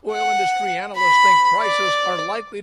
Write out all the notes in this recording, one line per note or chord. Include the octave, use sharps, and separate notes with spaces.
F#5
B5
D5